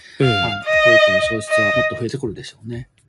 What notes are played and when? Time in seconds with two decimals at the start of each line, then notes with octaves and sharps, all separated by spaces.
0.23 F5
0.65 D#5
1.49 D#5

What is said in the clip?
ええはい。こういうこういう創出はもっと増えてくるでしょうね。